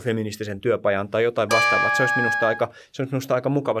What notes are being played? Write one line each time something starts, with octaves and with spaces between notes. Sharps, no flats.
D5 G#5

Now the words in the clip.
feministisen työpajan tai jotain vastaavaa. Se olisi minusta aika, se olisi minusta aika mukava.